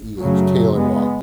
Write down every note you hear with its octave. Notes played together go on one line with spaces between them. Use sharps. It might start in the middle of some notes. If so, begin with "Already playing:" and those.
F#2 C#3 F#3 A3
G#3 B3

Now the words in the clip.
E. H. Taylor walked